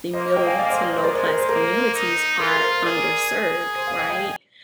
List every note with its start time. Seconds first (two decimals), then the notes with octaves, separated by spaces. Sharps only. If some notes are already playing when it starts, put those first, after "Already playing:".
0.13 A#3 C5 D#5
0.36 D#5 G5
0.47 F5 G#5
0.59 D5 F5
0.70 C5 D#5
0.92 C5 D#5
1.04 G#3 A#4 D5
1.15 C5
1.27 A#4
1.38 C5
1.49 A#3 A#4
1.94 D#4
2.40 F4 A#4
2.56 A#4
2.63 C5
2.85 G#4 A#4 D5
3.30 G#4
3.76 C5
3.87 F5 G#5
3.98 D#5 G5
4.09 D#5 G5